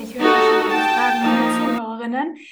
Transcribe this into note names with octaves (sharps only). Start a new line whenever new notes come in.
D#4 F#4 G4 A4
G5 A5
F3 A#3 D#4